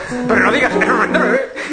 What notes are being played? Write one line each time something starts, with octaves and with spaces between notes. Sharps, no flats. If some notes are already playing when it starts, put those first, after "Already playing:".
B3
F#2
F#3 D#4 G#4
F#3 B3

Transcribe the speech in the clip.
Pero no digas, ¿eh?